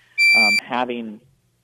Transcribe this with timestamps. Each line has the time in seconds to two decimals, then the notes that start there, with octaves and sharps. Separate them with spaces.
0.18 D7